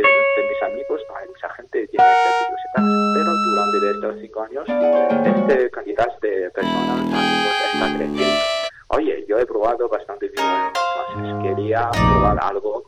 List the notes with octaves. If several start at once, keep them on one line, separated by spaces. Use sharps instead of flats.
C#5
A#4 F#5
G#3 E6
B3 D4 D5 F5
E4 G#4 F#5
G4 C5 C#5
A2 D#3 A#3 G#4 G5
F3 G3 G#3 C#6
F#4
E1 E4
G#4 G5
D2
D5 E5
C#4 D#4 A#4
C5 F5 C6
G#2
F1 A#1 D#4 D5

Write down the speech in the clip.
de, mis amigos, hay mucha gente que tiene esta curiosidad, pero durante estos cinco años, este cantidad de personas, amigos, está creciendo. Oye, yo he probado bastante vino francés, quería probar algo